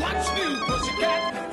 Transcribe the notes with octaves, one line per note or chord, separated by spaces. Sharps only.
G#4 D#5 F#5 A5
C#6
D#6
D#6
C#6
D#6
C6
G#4 C#5 E5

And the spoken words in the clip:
What's new, pussycat?